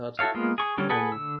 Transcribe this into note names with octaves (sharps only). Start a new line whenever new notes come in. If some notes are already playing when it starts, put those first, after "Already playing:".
E4 F#4 A4 C#5 F5
G#3 A#3 B3 F4
G#4 C#6
D3 F#3 G3 C#4
G#4 A4 B4 F#5 G#5
D3 E6